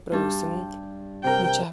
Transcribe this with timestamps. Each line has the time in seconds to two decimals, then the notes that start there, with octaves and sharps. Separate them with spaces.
0.12 G2 D4 G4
1.24 C3 A#4 G5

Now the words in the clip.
producen muchas